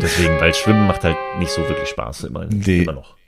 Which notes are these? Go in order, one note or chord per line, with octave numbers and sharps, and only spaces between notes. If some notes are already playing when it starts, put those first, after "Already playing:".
Already playing: G#4
C#5
G4 D5
G4 C5
G#4 C#5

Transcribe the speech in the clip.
Deswegen, weil Schwimmen macht halt nicht so wirklich Spaß immer, nee, immer noch.